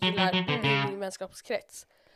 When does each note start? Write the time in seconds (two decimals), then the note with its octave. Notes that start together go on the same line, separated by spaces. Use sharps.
0.03 F#3
0.18 F#3
0.33 F#3
0.48 D3
0.64 C#3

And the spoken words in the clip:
killar Mm. i min vänskapskrets.